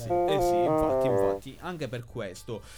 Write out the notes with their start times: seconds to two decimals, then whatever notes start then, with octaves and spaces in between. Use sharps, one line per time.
0.10 F3
0.28 G3
0.39 F3
0.67 D#3
0.89 C3
1.10 G2